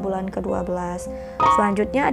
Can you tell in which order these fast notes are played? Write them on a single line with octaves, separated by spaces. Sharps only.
D#6 A#5 C#6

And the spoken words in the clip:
bulan ke-12. Selanjutnya